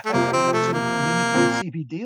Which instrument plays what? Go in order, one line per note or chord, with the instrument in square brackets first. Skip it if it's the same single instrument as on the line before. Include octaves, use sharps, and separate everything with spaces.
[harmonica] A3
[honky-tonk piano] F2 C3 F3 [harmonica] A#3
[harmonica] C4
A3
A#3
[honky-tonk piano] A#2 F3 C4